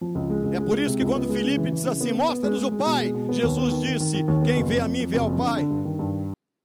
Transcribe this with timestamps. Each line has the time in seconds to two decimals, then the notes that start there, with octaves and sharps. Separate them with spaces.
0.01 F3
0.15 C#2
0.30 G#3
0.44 C#2
0.58 G#3
0.72 G#3
0.87 C3
1.00 C#2
1.15 B3
1.29 G#3
1.44 C#3
1.57 E3
1.72 E3
1.86 C#3
2.01 B3
2.14 B3
2.29 B3
2.43 G#3
2.58 G#3
2.71 G#3
2.86 B2
3.00 G#3
3.14 B2
3.29 B3
3.43 D#2
3.57 B3
3.71 D#3
3.85 D#3
4.00 D#3
4.14 D#3
4.28 D#2
4.42 B3
4.57 F#1
4.71 F2
4.85 F2
5.00 F2
5.14 F#1
5.28 F2
5.42 D3
5.56 D3
5.71 G2
5.85 D#3
5.99 G2